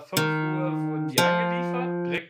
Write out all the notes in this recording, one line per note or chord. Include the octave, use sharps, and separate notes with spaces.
D#3
F3